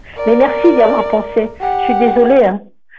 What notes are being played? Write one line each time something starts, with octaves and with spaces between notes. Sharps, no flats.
A#4 D5
G4 F#5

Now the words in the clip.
Mais merci d'y avoir pensé. Je suis désolée. Hein.